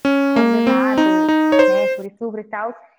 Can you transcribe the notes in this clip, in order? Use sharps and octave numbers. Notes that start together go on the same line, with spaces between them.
C#4
A#3
C4
D#4
D#4
C#5
C5